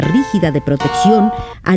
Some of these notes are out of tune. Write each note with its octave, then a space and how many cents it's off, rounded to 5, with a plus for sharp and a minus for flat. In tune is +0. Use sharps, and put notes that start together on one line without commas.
A4 +0 C5 +0
A#3 +0 F#4 -10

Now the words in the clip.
rígida de protección a